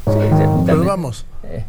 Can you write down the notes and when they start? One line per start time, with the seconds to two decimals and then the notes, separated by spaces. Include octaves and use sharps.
0.07 G#2 C#5
0.32 D#3
0.55 F2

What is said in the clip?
sí Pero vamos, eh.